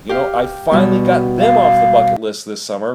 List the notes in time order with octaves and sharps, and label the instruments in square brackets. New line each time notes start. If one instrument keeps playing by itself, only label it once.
[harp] G4 F5
B2 G3 B3
[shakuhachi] F5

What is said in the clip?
You know, I finally got them off the bucket list this summer.